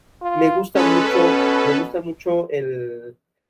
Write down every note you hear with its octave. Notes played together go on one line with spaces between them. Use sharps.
F4
G#3 C#4 A4 B4
B2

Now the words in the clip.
me gusta mucho, me gusta mucho el,